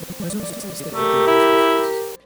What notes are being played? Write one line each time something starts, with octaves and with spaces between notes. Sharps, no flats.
A3 G4 A#4
E4